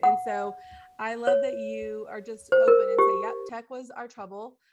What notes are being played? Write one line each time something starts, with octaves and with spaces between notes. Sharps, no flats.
F#5
C#5
C5
A#4
G4